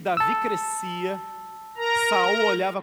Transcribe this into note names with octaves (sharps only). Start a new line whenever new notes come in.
A5 E6
A#4 A#5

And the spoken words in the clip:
Davi crescia, Saul olhava